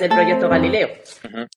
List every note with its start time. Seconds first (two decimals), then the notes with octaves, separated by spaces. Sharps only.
0.11 A3 A4
0.30 C4
0.50 F2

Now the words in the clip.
del proyecto Galileo.